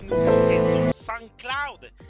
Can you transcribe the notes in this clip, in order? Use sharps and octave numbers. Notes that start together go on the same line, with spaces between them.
A2 E3 B3 B4
A4 C5